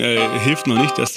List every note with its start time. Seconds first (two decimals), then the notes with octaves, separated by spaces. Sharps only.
0.17 G4 C5 D#5
0.76 G4 C5 D#5